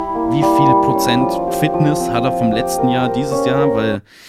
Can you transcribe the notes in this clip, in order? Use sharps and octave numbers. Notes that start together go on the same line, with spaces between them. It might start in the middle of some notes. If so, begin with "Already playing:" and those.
Already playing: G3 E4
A#3
G3
G3
C#4
F3
G4
F3
C4
F3
G4
A#4
A#4
C#4
A#4